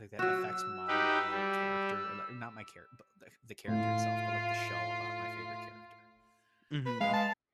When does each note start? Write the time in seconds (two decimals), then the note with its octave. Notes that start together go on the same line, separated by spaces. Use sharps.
0.19 F#3 F#4 E6
0.88 D#4 G4 B4
1.31 G3
3.68 A2 F4
6.86 B4
7.01 G#3 F5
7.14 A5